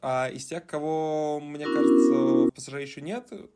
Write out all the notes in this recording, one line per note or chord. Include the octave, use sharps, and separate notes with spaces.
B3 C#4 D4 E4 F#4 A#4